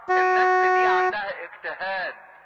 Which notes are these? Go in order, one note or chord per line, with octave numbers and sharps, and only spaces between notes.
F#4